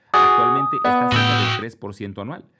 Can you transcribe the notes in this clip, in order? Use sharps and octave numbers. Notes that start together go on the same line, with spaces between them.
F#4 G#4 D5 G#5 D6 D#6
B3 D5
A2 F#4 G5 E6 G6